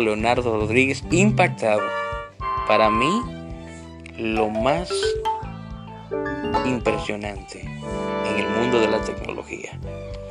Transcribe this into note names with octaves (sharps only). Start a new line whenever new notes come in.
G2
G2 C#3
C3 A3
A#4 D5
A2 G4 C6
F#5
E5
D5
G4
A4
A5
D4 G4 A4 D5
C2 C#4 D6 G#6 A6
F#1 E2 G#2 A#3 G#4 F7
A4 B4 C#5
F#1 D2 E3 C6
G3 D4 E4 A4 B4 D5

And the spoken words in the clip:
Leonardo Rodríguez impactado. Para mí, lo más impresionante en el mundo de la tecnología.